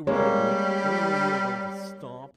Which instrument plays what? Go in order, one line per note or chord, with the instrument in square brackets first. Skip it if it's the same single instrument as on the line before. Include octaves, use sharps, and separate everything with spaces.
[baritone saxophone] G3 [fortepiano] G#3 A#3 [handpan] C#5